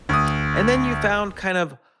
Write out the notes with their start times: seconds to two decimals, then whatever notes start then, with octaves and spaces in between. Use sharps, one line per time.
0.09 D2 D#6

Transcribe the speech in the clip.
And then you found kind of